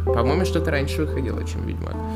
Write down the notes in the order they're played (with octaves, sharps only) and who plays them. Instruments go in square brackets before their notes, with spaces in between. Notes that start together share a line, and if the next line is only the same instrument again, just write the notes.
[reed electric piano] G4 C5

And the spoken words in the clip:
По-моему, что-то раньше выходило, чем Ведьмак.